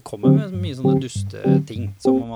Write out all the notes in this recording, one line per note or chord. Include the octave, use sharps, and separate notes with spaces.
D3 F#3 C4 G4
G2
D3 F#3 C4 G4
G2
D3 F#3 C4 G4
G2
C4 G4